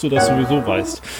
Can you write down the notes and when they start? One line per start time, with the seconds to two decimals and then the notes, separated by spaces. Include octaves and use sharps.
0.16 A1 D#2 C#5 F#5
0.67 D#4 E4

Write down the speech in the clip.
du das sowieso weißt.